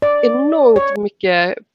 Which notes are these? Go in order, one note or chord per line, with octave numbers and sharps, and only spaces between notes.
D5
C#5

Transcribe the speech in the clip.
enormt mycket